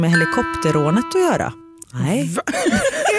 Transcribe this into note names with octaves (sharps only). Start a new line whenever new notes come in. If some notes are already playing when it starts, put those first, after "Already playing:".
E4 G6 A6